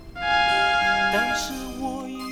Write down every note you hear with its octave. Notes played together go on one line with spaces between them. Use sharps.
F5 G#5